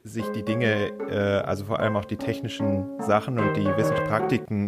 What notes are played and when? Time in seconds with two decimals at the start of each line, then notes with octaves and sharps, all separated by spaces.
0.19 G#3 C5
0.47 C#5
0.60 G#3
0.73 C5
0.99 C#4 A4
1.39 C#3
1.79 A3 C5
2.19 C#4
2.59 C#4
2.99 A3
3.38 D#3 C5
3.66 C#5
3.79 D#3 C#5
3.92 C5
4.19 A3 F#4